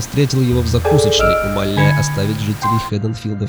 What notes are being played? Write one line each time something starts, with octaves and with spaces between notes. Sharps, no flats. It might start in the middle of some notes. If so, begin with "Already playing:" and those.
E2
G#4 A4 D5 G5 G#5
A1 D#5 E6 F6 D7
D3 G#5 B5 G#6 C#7
G5 C6